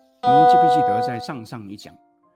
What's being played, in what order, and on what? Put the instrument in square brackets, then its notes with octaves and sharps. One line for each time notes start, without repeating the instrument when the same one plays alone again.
[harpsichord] B3